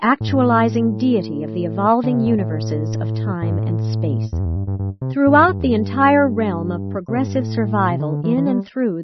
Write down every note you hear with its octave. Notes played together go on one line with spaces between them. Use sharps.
A2
G2
A2
D3
C3
A2
A2
A2
G2
A2
E2
G2
E2
G2
G2
G2
C3
A2
G2
G2
E2
G2
C3
A2
G2
A2
C3
D3
E3
E3
G3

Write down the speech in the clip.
actualizing deity of the evolving universes of time and space. Throughout the entire realm of progressive survival in and through